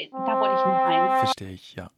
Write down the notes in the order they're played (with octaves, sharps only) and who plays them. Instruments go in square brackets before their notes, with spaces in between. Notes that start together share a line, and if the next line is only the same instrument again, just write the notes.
[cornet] C4